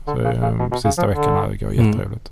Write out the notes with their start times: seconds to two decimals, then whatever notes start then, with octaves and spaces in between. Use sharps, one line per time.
0.07 D3
0.25 C#3
0.42 C#3
0.59 B2
0.72 B2
0.85 C#3
0.98 F3
1.10 D3